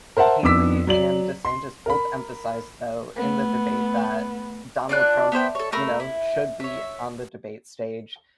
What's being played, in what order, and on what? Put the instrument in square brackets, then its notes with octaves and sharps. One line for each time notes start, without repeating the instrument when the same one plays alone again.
[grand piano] A#4 C5 E5 F#5 A5
F2 B3 D4 D6 E6 B6
F#3 D5 F#7
C6
A#4 B5
[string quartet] A3 B3
[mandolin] D4 F4 D5 F#6
B3 E4 C5 G5
A4 C#5
A3 A#4 B5 E6
E4
C#5 E5